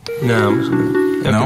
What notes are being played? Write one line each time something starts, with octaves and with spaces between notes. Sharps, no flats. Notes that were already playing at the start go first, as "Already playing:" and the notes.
A#4
G4
F#4
C#4 E4
D4 F#4
D4 F#4